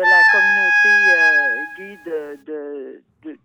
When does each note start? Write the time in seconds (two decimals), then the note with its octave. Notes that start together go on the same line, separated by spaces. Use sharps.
0.03 A5
0.28 G#5